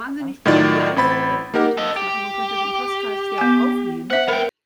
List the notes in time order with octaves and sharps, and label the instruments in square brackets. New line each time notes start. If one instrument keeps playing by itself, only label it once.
[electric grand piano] A2 D#3 F#3 F4 D5 A6
A1 C4 B5 A6
A#3 D#4 G4 A#4 F#5
[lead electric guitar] A4 D#5
G4
[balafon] B3 G#5
[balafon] C5 E5 [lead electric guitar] F#5
[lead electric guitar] B3 G5 [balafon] A#4